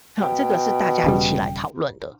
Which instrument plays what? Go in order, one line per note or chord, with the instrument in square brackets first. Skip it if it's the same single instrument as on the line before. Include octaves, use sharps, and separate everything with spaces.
[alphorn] B2 [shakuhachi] G5
[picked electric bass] E1 C#3 G3